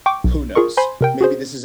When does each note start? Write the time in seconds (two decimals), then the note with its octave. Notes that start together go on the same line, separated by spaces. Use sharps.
0.06 G5 C#6 D6
0.24 B1
0.55 F4 G#4 A#4 C#6
0.77 C5 G#5 B5 C6
1.01 C3 A#4 G5
1.21 F#4 G#4 C5